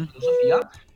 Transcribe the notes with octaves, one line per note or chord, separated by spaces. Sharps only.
B4